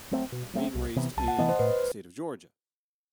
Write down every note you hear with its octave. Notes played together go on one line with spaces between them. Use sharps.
F#3 A3 C4
B2
F#3 A3 C4
C2
C3 E3 B3
C2 A5
F#5
C3 E3 B3 D#5
C5
A2 B4